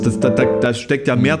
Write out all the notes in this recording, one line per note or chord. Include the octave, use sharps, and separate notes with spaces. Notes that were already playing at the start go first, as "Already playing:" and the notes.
Already playing: A2 G3 A4
A2 B4 D5
A4 C5